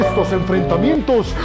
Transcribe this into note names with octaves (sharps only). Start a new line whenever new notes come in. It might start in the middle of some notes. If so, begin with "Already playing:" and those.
F#3 D5
F#3
C#3
C#3